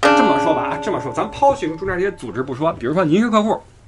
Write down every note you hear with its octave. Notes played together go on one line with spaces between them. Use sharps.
C#3 D4